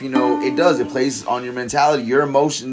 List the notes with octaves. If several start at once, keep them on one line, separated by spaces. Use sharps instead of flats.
D4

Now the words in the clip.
You know, it does. It plays on your mentality, your emotion.